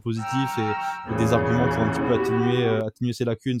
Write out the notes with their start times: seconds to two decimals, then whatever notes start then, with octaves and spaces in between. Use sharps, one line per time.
0.20 G5 A#5 C#6 E6 F6
1.05 E2 A#2 C#3 E3 F#3
1.97 B3 E4 F#4 G4